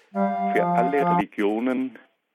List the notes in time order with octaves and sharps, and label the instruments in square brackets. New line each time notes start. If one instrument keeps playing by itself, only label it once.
[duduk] G3 [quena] F5
[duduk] F3
F3